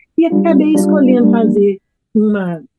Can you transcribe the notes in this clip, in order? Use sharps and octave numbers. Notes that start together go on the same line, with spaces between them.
G3 D4 F4
G3 D4 F4
G3 A#3 D4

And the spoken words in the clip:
E acabei escolhendo fazer uma